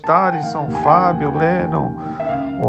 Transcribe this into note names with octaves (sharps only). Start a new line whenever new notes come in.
A5
G#5
G5
F#5
D#3 F5
D#2
G#5
G5
D#3 F#5
D#2
D#3 G5
D#3
D#3
D#3
E5
C#2 F5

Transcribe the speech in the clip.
Thaleson, Fábio, Lennon, o